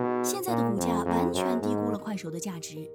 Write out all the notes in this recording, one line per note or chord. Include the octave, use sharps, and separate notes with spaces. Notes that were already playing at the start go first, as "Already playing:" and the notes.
Already playing: B2
A#2
F2
F2
F#2
G#2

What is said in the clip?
现在的股价完全低估了快手的价值。